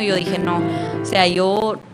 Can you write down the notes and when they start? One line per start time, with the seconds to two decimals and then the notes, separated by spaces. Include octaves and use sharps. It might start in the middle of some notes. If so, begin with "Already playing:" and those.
Already playing: G5
0.09 E3
0.26 G3
0.43 A2
0.59 E3 F5
0.71 F5
0.76 E3
0.82 A4
0.93 A2 G4